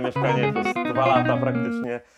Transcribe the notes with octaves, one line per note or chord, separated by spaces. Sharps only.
C#3 B4
A#4
G#3
G#4
B3 F#4
F#4
B3 F4
D#4
B2 D#4
F4
B2 D#4
D#4
C#4
A#3